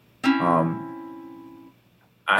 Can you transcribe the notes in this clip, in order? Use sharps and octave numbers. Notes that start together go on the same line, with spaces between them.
C4 C#4 E4